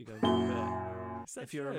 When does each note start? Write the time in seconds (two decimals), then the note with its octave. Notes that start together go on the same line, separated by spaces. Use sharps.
0.23 F#2 A#2 E4 F#4 G7